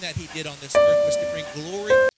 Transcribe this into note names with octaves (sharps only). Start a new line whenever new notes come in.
D5
C5